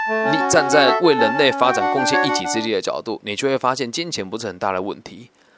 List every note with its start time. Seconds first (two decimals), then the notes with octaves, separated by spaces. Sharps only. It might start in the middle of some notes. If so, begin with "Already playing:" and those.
Already playing: A5
0.08 A3
0.24 C#4
0.40 F#4
0.56 C#4
0.71 F#4 F#5
0.87 A4 E5
1.03 A4
1.18 C#4 A5
1.34 C#4
1.50 C#4
1.65 F#4 G5
1.81 D4 F#5
1.97 D4 G5
2.13 F#4 C#5
2.28 D4 F#5
2.44 D4 F#5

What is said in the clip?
立站在为人类发展贡献一己之力的角度，你就会发现金钱不是很大的问题。